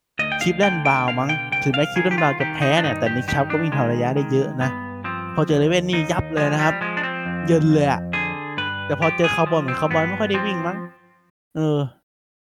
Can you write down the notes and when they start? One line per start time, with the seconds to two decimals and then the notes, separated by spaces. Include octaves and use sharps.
0.19 D2 D#5
0.32 G5
0.41 F5
0.63 D3 G5
0.85 G5
1.07 B2 F5
1.29 G5
1.52 C2 G5
1.74 F5
1.96 D#3 G#4
2.11 G4
2.18 F4
2.40 D#3 G4
2.62 D#4
2.77 D4
2.84 G2 D#4
3.06 G4
3.28 D#3 G4
3.50 D4
3.72 D#3 G#3
4.16 D#3
4.60 G2 B3
5.04 F3 C4
5.49 D#2
5.93 D#2 D#4
6.37 F3 G#3
6.59 G3
6.81 F3 G#3
6.97 D4
7.03 C4
7.26 F2
7.70 F2
8.13 D3 G#4
8.57 G2 B4
9.02 F3 G4
9.24 G#4
9.46 F3
9.68 C4
9.90 G2 B3
10.34 F3 C4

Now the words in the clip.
Cleveland Browns มั้ง ถึงแม้ Cleveland Browns จะแพ้เนี่ย แต่ Nick Chubb ก็วิ่งทำระยะได้เยอะนะ พอเจอ Ravens นี่ยับเลยนะครับ เยินเลยอะแต่พอเจอคาวบอยเหมือนคาวบอยไม่ค่อยได้วิ่งมั้งเออ